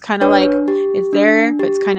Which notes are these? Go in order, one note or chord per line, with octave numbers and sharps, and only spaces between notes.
D4 B4 C#5
G4
D4
G4